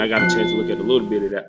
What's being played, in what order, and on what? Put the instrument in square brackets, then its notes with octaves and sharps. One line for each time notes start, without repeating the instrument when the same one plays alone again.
[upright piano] B2 F3 [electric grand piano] F#6 C7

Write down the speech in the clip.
I got a chance to look at a little bit of that